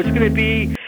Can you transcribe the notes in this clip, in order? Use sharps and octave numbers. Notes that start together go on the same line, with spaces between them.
D#2 D#3 A3 C4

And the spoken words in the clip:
It's going to be